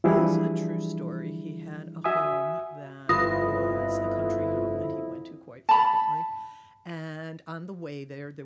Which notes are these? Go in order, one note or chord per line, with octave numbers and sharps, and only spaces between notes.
E3 F3 G3 D4 E4 G#4
F#4 E5 G#5 D#6
G1 F2 E4 F4 B4 D#6 A#6
A5 B5